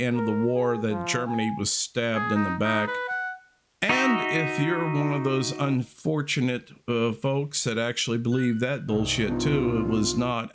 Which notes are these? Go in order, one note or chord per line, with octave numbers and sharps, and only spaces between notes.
A#4
G#4
F3
G#5
G#4
D#4
D#4
B4
F#5
D#4 F#4 D#5 E5
F#6
C2 G2 D#4
B3 D4 D#4 F4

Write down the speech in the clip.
end of the war, that Germany was stabbed in the back and if you're one of those unfortunate uh, folks that actually believe that bullshit too, it was not.